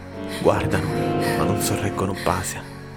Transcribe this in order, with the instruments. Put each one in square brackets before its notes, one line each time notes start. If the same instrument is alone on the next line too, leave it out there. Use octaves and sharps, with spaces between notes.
[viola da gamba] G3 D4 [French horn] A3
[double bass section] D2 D#3 B3 [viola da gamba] G#2 [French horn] E4
[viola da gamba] G#2 A3 C4 [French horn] F4
[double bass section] C#3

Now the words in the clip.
Guardano, ma non sorreggono Basia,